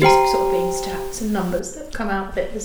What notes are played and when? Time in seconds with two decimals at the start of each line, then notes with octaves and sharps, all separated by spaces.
0.02 G4 C5 G5 A#5